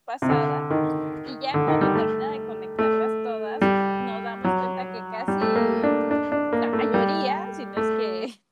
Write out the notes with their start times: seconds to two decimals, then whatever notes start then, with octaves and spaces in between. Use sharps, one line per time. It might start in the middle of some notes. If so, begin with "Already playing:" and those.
0.22 C3
0.30 D3
0.71 D#3
1.54 D3
1.68 D#3
1.81 G3
1.95 A3
2.79 A3
3.62 G3
4.44 F#3
5.28 G3
5.42 A3
5.56 A#3
5.84 D4
6.11 D4
6.32 D4
6.53 A#3
6.73 A3
6.94 G3
7.77 A3